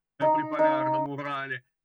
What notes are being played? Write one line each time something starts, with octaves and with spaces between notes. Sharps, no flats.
D#4
D#4